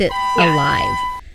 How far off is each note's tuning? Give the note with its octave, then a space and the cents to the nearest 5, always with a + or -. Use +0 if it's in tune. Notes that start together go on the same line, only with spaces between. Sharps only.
G5 +0 B5 +20